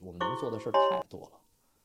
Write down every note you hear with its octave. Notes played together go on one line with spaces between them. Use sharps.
E4 F#4 G#4 C5 C#6 D6
G4 C#5 D#5 G#5 A#5 C6